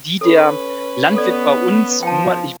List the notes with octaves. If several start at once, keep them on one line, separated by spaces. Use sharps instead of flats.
C#4 A4 B4
B3 A4 D5
F3 G5 A5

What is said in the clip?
die der Landwirt bei uns monatlich